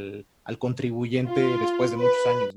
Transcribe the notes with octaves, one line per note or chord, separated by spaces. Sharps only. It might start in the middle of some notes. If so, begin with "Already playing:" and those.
F4
B4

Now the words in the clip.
contribuyente después de muchos años,